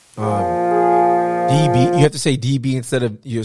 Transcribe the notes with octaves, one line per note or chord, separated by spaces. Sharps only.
A#2 F3 G#4
G#4